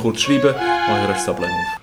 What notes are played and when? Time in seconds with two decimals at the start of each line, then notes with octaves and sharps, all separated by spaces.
0.24 C#5
0.57 F4 F#5 G#5
1.40 A5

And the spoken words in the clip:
kurz schreiben, mache ich erst Sublime auf.